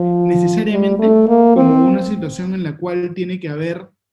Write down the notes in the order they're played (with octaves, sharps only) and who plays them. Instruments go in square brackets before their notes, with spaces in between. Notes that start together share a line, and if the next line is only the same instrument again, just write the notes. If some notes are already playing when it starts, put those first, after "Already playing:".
Already playing: [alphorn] F3
G3
A3
A#3
C4